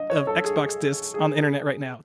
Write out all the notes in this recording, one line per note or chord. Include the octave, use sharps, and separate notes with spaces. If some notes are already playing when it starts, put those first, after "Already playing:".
Already playing: D#5
C#5
A4
G#4
G#4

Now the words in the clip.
of Xbox discs on the internet right now